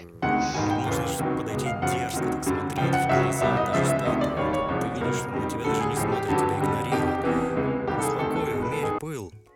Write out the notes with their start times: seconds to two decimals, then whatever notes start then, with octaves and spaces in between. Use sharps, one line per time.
0.22 D2 C3 D#3 G#3 F#5
0.54 G#2 D#3 G3 G#5
0.71 G5
0.86 D#2 C#3 E3
1.18 C#2 C3 D#3 F#3
1.50 C#2 B2 G#3
1.66 F5
1.82 F#2 C#3 F3 F#5
2.13 D2 C3 D#3 F#3
2.46 F#2 D3 G3
2.77 C#2 C#3 F3 G5
2.93 F#5
3.09 C#2 C#3 F#3 E5
3.41 C2 B2 G3 E5
3.57 D#5
3.73 C#2 C#3 F3 G#3 E5
3.89 E5
4.05 D2 C3 D#3 D#5
4.21 D5
4.37 D#2 D#3 G3 C#5
4.53 C#5
4.69 C2 C3 F3 G#3
5.00 C#2 B2 G3 A#4
5.32 F2 C3 D#3 G3
5.64 D2 D3 G3 A4
5.80 G#4
5.96 A2 F3 G#3 G4
6.12 G4
6.28 G2 D3 F#3
6.60 F2 D3 G3
6.92 F2 C3 D#3 G4
7.07 G4
7.24 E2 C3 E3
7.55 C#2 C3 E3 G#3
7.87 C2 C3 D#3 G3 G4
7.99 A4
8.03 G#4
8.19 D2 C3 D#3 A4
8.35 A4
8.51 E2 B2 G#3
8.62 B4
8.72 A4
8.83 D#3 G#4